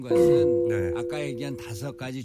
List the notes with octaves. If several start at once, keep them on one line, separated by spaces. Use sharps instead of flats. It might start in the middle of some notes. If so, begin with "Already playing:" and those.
F4 B4